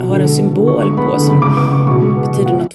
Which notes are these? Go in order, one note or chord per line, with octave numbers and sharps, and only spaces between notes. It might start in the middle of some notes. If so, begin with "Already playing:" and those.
Already playing: B2
D3
G#3
B3
D3
D3 C#6
G#3 C#6
B3 B5
D3
C#3 B5
G#3 D6
B3 D6
C#3 C#6
B2 C#6
G#3
B3
B2
F3 F#5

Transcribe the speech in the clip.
har en symbol på som betyder något